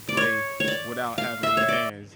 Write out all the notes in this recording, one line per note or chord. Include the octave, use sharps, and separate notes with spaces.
D5
C#5
C#5
D5
F5
E5
C#5
D5